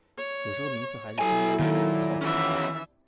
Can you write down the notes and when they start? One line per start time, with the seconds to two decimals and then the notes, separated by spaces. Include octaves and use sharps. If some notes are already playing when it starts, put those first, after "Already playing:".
0.17 C#5
1.19 F#3 E4 A4 G#5
1.59 A#2 D#3 A4
2.21 E3 F3 C#4 E5